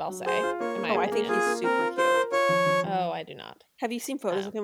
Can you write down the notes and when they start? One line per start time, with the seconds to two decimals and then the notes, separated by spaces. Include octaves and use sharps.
0.09 F#3
0.26 G#4 C5
0.43 F4
0.60 A#3 C#5
0.78 A#3
0.95 G#4
1.12 A#3
1.28 F4 G#4
1.46 A#3
1.64 C4 A#4
1.81 F4
1.98 F4 C5
2.15 A#4
2.32 F4 C#5
2.49 F3
2.66 F3
2.84 F3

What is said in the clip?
I'll say. In my Oh, I think he's super cute. Oh, I do not. Have you seen photos Oh. of him